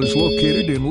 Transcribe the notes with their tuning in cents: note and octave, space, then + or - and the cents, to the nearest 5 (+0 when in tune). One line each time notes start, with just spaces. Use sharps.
A3 +0 G#4 +0 C#5 +0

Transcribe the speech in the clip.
is located in